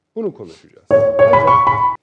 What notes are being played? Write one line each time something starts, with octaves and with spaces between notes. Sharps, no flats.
C#5
C#5
B5
C#6
B5